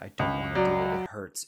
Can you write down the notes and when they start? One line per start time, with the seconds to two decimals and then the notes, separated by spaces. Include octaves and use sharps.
0.19 C#2
0.55 F#3 D5